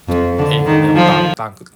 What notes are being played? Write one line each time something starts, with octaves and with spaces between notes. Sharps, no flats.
F2
D3
D#3
F3